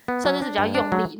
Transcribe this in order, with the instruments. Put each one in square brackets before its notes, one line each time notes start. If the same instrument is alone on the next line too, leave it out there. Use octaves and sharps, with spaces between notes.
[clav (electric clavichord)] B3
F#3
D4
G2
D4
F#3